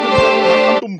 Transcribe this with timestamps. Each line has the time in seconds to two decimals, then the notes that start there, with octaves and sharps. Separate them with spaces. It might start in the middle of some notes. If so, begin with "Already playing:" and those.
Already playing: A3 D4 G4
0.11 C5
0.42 C5